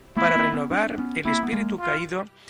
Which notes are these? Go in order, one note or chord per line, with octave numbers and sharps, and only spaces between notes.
A3 B3 E4
A#3 C4
B3 C#4
C4 D4
D4
B3 C#4
A#3 C4 E4
B3
G#3 A#3
F4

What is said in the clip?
para renovar el espíritu caído